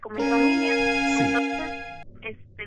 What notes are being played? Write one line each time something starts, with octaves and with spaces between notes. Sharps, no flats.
C#4 A#4 F5 G#5